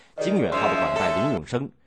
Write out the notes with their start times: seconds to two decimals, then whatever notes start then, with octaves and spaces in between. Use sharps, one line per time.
0.18 D#3 G#4 D5 D#5
0.52 F#2 F3 G#3 C#4 E5 C6
0.96 A4